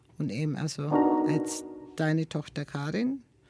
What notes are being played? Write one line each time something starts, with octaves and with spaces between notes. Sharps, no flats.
B3 D4 D#4 F#4 A#4 A#5